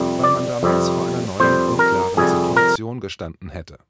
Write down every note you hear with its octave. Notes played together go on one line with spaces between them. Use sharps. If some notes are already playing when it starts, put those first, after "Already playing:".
Already playing: F2 C3 G3
D5
F2 C3 G3
F2 C3 G3 C5
A#4
F2 C3 G3 G#4
A#4